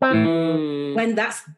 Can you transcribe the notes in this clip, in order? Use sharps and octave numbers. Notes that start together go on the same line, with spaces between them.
C4
A2
E3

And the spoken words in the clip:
Mm. When that's